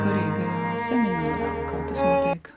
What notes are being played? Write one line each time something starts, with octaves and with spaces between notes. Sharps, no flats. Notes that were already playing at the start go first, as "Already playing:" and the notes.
Already playing: G#2 D#3
A#3
D#2 C#3
C#4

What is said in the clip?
garīgajā seminārā, kā tas notiek